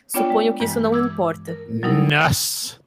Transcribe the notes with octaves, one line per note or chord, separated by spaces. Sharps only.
B3 D4 F4 C#5 D5 G5
G#3
G2 E3 G#3
E3 D6 E6 G#6
A#4
F#3 G3 D#4 E4 A#4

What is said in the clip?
Suponho que isso não importa. Nossa!